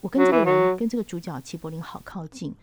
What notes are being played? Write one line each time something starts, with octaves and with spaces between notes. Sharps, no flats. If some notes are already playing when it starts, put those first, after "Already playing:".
F#3
E3
F#3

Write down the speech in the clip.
我跟这个人，跟这个主角齐柏林好靠近。